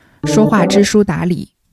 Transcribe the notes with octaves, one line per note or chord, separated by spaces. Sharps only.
D3 D#3 D4
F#3 G3 B3 C4 D4